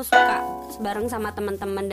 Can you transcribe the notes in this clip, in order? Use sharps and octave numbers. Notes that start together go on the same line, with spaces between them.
C#3 B3 F4 F#5